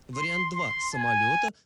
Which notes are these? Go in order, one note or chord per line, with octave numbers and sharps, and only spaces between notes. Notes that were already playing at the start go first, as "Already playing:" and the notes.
C6
C6
G#5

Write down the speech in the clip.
Вариант два– самолета.